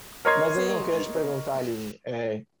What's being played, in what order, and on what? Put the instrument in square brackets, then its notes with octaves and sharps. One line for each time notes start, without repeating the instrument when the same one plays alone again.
[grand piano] A#4 C#5 D#5 A#5 C6 G#6